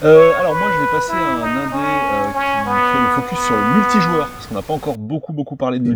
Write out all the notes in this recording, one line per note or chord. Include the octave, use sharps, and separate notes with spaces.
C#5
B4
E4
D#4
C#4
C#4
B3
B3